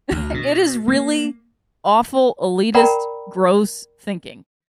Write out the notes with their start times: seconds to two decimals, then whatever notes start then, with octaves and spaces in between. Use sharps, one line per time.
0.11 D2
0.34 B2
0.88 A#3
2.74 A#4 D5 F#5 G5 A#5 B5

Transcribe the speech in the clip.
it is really awful, elitist, gross thinking.